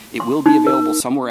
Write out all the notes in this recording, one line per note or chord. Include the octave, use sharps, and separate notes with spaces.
C6
D#4
A#4